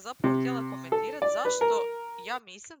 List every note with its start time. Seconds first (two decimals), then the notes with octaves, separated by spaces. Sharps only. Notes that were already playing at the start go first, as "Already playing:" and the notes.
0.24 C3
0.92 A4
1.22 D5
1.45 B4
1.61 A#4